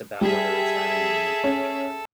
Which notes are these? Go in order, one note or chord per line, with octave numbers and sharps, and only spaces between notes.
G3 G#4 A4 E5
C#4